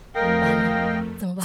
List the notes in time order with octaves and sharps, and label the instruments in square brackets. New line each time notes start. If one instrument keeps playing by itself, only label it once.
[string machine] F2 A3 [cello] F3 A#4 [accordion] D#5 F5 G5